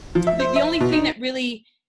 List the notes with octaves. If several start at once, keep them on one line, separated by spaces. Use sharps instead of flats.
F3
E5
C5
E5
B2
D#4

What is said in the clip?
the, the only thing that really